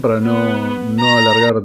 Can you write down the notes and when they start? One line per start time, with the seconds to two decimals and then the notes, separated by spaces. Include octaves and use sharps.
0.24 B3
1.00 A#5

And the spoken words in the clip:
para no, no alargar